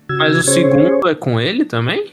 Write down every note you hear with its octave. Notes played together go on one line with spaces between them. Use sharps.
C#3 F#4 E6 G#6
C#4 G#4 C5 C#5